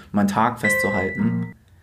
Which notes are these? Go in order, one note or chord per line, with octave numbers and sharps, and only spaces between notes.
C5 B6
A#2 F3 A#3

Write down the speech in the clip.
meinen Tag festzuhalten,